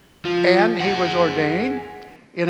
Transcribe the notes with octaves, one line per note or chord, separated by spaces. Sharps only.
F3
G#4 F#5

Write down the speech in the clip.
And he was ordained in